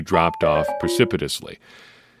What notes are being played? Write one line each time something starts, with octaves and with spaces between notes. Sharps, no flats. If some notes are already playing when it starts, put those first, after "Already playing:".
A5
D5
C#5
G#5
F4